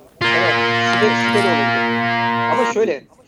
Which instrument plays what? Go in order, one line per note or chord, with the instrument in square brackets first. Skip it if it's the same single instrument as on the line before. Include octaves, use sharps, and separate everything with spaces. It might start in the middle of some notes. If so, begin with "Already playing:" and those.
[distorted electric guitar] A#3 F4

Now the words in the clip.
Kemer. Side, Side de olabilir. Ama şöyle.